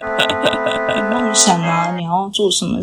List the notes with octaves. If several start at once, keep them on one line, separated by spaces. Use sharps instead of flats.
A3 B3 C4 B4
D#4 C#5 F5 G#5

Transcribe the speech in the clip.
你梦想啊，你要做什么？